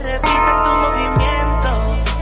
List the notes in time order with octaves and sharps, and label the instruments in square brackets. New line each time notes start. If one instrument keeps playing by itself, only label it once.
[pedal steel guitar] D#4 F4 A4